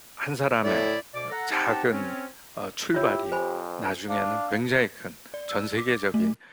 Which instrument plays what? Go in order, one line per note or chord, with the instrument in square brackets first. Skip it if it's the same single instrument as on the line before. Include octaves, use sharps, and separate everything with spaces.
[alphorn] A2 [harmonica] E4 D5
[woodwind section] D2 B2 D5 D6
A4 F#5 A#5
C4 D#4 G4 F#5 G5 A5
C4 C#4
[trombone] E4 [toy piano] F4 C#5 [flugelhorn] G4
[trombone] F2 [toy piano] C5 G#5 B5
[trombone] D4 [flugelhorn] F5
[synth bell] D5
E6
D6
A3